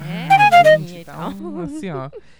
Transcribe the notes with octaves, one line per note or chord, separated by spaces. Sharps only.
G5
G#5
F5
D#5